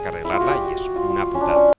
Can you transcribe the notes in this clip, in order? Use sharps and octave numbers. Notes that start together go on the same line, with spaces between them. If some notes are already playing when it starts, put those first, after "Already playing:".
Already playing: G#4
E4
F4
F#4
G4
F#4
F4
F4
C#4
D4
C#4